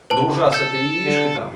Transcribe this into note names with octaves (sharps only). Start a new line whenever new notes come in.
B4 C5 A5
A4 E6 G6
D3